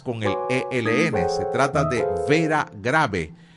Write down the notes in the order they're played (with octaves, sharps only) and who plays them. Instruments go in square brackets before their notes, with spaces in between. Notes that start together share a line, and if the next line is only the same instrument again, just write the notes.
[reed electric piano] F#4 B4 C#5 G#5 C6 D6
A3 D#4 A4 D#6 G#6
G#4 A4 C5 C#5 F#5 G5
E2 D#3 D#5 E5 D#6 E6
G#4 A4 B4 C5 F5